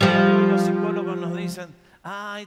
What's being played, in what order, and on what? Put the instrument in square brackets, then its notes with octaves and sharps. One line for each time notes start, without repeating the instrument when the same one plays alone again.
[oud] F3 G3